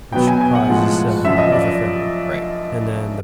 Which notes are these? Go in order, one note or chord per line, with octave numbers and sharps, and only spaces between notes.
B2 F#3 B3 G5
G#5
G#5
F#5
A2 F3 G#3
F#2 C#3 F3 E5
D#5
D5